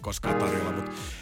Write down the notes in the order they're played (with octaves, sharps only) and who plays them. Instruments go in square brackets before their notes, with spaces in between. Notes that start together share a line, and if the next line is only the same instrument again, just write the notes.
[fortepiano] A#2 D#3 G3 F4 G#4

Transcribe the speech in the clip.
koskaan tarjolla, mutta